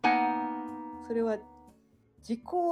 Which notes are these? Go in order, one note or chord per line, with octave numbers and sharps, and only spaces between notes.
A#3 B3 D#4 F#5 G#5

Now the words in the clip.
それは自己